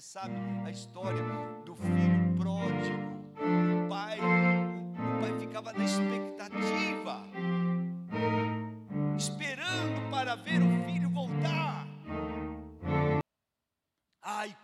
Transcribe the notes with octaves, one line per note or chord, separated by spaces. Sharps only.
A#2 G3 A#3
A#2 A3 D4 A4
G2 F3 C4
D3 G3 A#3 F4 A#4
F3 A3 D4 A4
F3 A#3 F4 A4 C5
A#2 A3 C4 D#4 A4
G3 D4 G4
G3 A#3 D#4 A4
F3 C4 G4
A2 A3 D#4 A#4
D2 D3 G3
A2 A3 C4 D#4
A2 F3 A#3
D3 G3 A#3
D#2 D#3 A3 D#4
F2 D3 A3 D4 A4